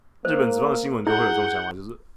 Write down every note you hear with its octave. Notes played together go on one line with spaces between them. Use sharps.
A#3 C5
E4 G#4 F#5 G6